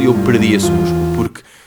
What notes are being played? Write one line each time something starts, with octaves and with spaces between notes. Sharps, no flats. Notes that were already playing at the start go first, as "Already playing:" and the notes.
Already playing: A2 F4
G2
G2
E2 F4
E2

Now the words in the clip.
e eu perdi esse músculo, porque